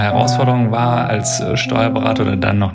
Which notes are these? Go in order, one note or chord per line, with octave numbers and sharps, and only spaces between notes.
B2 B3 D5 F#5
E3 F5 G#5 D#6
E5
C4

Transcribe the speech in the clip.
Herausforderung war als äh, Steuerberater oder dann noch